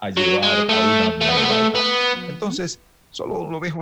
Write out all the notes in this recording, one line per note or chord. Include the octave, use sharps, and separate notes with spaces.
F#3
G#3
A3
A3
B3
A3
B3
A3
B3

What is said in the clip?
a llevar a una nueva etapa. Entonces, solo lo dejo